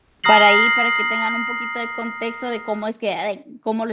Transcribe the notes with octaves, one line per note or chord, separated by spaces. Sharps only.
A#5 D#6 F6 A#6 C7 F#7